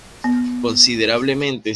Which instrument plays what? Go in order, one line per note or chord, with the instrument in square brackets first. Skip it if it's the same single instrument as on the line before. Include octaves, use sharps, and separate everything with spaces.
[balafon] B3